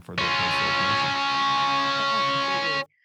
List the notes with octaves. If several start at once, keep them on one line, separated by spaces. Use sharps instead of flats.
C#4 F4